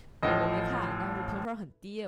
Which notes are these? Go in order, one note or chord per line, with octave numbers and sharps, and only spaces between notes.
A1 A2 F3 D#5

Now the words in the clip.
我没看，但是评分很低。